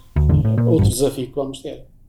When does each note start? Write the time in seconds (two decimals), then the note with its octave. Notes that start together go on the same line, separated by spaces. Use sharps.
0.16 D2
0.29 D#1 G#1 E2 D3
0.45 A2
0.58 A#2
0.79 A1 G2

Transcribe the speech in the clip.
É outro desafio que vamos ter.